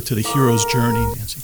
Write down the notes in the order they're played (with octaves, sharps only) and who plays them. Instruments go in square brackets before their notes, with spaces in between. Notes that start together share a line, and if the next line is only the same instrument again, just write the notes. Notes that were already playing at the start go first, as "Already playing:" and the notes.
[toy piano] A4 F5 D6 [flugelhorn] A#4